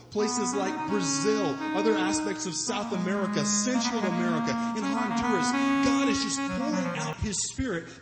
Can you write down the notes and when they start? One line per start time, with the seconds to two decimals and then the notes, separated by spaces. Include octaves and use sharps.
0.18 B3
0.53 C#4
0.65 D#4
0.77 D#4
0.90 C#4
1.60 D#4
2.67 B3
2.79 A#3
2.91 G#3
3.74 A#3
3.84 B3
3.92 A#3
4.01 G#3
4.10 A#3
4.81 C#4
4.96 B3
5.09 A#3
5.23 B3
5.53 C#4
6.36 C#4
6.48 F#3
6.60 A#3
6.72 F#3
6.83 F3
6.96 D#3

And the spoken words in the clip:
Places like Brazil, other aspects of South America, Central America, in Honduras. God is just pouring out His Spirit.